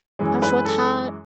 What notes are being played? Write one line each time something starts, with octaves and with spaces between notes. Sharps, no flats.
F#2 E3 G#3
B4
A4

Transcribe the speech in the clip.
他说他